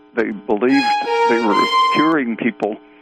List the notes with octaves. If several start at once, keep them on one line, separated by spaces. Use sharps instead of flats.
G#5
A#4
C6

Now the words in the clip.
they believed they were curing people